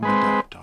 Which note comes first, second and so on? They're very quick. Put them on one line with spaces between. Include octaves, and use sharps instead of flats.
G#3 B4 C4